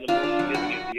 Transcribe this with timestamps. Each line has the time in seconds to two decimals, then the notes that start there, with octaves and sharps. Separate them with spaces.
0.08 D4 F4
0.23 D4
0.39 F#3
0.54 G2 F#4